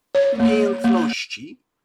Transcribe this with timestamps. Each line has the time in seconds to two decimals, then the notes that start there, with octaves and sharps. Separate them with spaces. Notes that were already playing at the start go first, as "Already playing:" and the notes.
0.15 C#5
0.40 A#3
0.84 A#3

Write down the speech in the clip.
umiejętności,